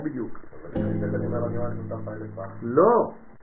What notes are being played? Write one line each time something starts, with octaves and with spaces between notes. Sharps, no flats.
G#2 E3 C4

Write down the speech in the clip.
בדיוק. לא.